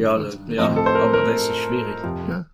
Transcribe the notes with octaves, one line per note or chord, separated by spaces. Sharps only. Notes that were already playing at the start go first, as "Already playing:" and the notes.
Already playing: G2 D#3 D4
A2 F3 C4 D#5
A4
C5
A#4
A#4
F2 C3 F3